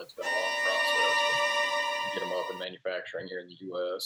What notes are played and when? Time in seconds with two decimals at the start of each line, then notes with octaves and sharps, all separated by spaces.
0.22 D5 A#5 B5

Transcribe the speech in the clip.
It's been a long process to get them up in manufacturing here in the U.S.